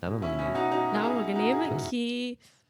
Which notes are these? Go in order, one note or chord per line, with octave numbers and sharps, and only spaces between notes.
B2
C#4 E4
B2 C#4 E4
D#4 F#4
B2 D#4 F#4
A#4
B2 E4 G#4
B2 D#4 F#4
E4 G#4
B2 E4 G#4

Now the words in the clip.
למה מגניב? למה מגניב? כן. כי